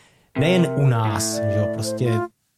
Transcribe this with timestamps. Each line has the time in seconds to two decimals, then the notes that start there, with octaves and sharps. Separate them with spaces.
0.36 C3 A#4
1.05 A2
1.33 D5
1.84 C5
2.03 F4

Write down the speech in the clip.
nejen u nás, že jo, prostě